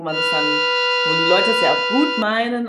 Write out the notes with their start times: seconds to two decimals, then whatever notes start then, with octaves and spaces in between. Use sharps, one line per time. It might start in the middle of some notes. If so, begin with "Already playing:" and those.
0.12 B4 F6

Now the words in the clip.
man das dann, wo die Leute es ja auch gut meinen,